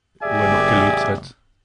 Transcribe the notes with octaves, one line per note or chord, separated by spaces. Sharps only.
G4 G#4 D5 E5 G#5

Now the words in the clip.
wo er noch äh, gelebt ja. hat.